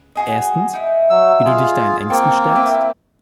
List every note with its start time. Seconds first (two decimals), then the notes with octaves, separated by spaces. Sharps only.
0.16 F#4 G#4 D#5
0.73 D#4 E4
1.10 F#3 E6
1.45 F4 G#4
2.10 A#3 C4 G5 A5 C#6
2.55 E4 B4 G5